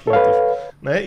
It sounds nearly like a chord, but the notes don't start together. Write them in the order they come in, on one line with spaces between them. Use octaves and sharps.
A4 C#5 F5 B4